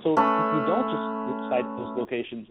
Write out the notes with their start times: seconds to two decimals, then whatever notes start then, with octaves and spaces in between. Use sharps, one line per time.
0.17 A3 C#4 B4